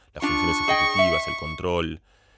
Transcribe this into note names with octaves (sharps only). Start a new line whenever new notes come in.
D4 F4 C#6
G#4 D#5 G5
E5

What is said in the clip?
las funciones ejecutivas, el control,